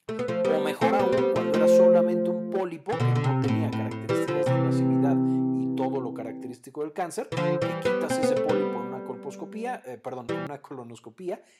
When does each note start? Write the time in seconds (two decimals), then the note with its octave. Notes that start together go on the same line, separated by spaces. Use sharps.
0.09 A3
0.19 B3
0.28 F3 A3
0.45 G3 B3
0.81 A3 C4
0.99 G3 B3
1.12 C4
1.17 G3 B3
1.36 F3 A3
1.54 F3 A3
2.92 E3
3.00 B2 D3
3.15 D3
3.24 C3
3.44 B2
3.48 A2
3.73 A2
3.91 A2
4.09 E3 G3
4.28 D3 F3
4.46 C3 E3
7.32 E3
7.37 D3 F3
7.62 E3 G3
7.85 G3 B3
8.10 C4
8.23 B3
8.37 A3
8.49 G3 B3
10.29 E3 G3